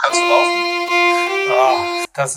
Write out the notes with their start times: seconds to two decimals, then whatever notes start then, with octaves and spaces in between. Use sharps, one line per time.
0.10 F4
0.89 F4
1.28 G4
1.67 F4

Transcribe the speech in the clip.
kannst du laufen? Oh, das